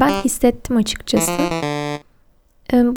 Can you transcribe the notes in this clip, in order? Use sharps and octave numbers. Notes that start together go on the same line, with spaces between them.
G3
E3
F3
F3
E3
D3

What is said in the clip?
ben hissettim açıkçası. E,